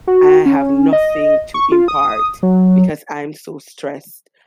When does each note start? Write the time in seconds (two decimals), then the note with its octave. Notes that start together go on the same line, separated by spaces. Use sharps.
0.07 F#4
0.46 C#4
0.93 D#5
1.54 C#6
1.72 F4
1.88 D#6
2.43 F#3